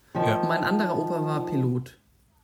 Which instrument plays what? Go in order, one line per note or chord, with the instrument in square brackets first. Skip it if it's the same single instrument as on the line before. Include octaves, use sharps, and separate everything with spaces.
[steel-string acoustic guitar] D#3 F3